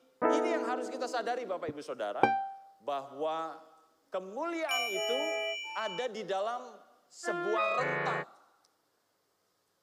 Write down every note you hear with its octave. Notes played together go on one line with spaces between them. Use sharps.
B3 D#4 E4 A4
G5
F5 F#5 D6 D7 F#7
G#4 E5
A5
F4
C#5 E5 C#6 D#6
E2 D3 F3 G#3 F4 F#4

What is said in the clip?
ini yang harus kita sadari Bapak Ibu Saudara, bahwa kemuliaan itu ada di dalam sebuah rentang.